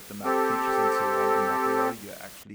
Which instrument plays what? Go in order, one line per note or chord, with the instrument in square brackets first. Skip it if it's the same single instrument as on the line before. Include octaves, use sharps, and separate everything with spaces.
[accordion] C4 G4 A4